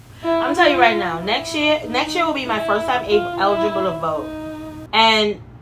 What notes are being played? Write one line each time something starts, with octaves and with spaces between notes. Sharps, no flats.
E4
F4
E4
D#4
E4
F4
E4
D#4